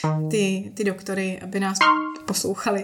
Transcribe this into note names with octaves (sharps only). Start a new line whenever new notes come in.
D#3
D#4 C6 C#6 F6